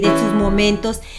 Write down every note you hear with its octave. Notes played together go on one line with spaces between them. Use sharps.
E3 C#4 E4